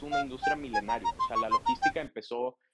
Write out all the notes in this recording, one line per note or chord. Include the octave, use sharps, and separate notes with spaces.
F5
G5
G#5
A#5
A#5
C6
C#6
C6
A#5
G5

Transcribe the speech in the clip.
una industria milenaria, o sea, la logística empezó